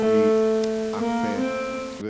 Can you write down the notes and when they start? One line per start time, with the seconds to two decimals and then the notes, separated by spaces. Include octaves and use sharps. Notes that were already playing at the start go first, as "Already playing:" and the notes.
Already playing: A3
0.97 A#3
1.37 C4